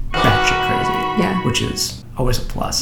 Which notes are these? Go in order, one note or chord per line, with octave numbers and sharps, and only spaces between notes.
D#3 F#4 A#4 B4 B5 C#6 D6 F#6